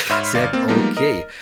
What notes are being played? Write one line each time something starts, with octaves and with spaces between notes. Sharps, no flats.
G#2 C#5 E5 B5 C6 F6
G1 D5 F5 A6
A#3 C4
F3 G3 G#3 A#3 B3 D#4
A#4 D#5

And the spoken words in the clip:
Sehr okay.